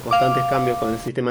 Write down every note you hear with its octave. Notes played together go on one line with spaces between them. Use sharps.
F5 D6